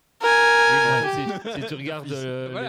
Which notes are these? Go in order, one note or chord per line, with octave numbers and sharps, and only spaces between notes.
A#4 G#5
G4